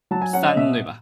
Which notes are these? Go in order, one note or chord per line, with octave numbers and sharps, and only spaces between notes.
F#3 A5
G#5
C#4 F#5
D#5
B2 E5